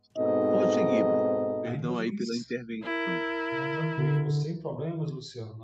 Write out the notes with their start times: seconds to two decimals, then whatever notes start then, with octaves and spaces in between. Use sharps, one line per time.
0.17 G#2 B2 C4 D#4 A4 D#5
2.83 E4 A#4
3.98 D3